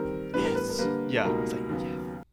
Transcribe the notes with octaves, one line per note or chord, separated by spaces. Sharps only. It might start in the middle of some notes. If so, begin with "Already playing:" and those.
Already playing: D#3 G3 C4 A#4
A2 E3 G3 B3 D4 B4
A#4
B4
A#4
D3 G3 A#3 B4
A4
C#2 B2 G3 A#3 D#4 A#4
D#2 C#3 F#3 B3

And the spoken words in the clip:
Yes. Yeah, he's like yes.